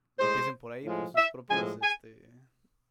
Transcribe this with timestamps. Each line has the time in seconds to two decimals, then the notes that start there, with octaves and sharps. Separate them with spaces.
0.18 A2 G#3 C5
0.83 A2 F3 G#3
1.16 E5
1.48 A2 F3 G#3 G#5
1.82 G#5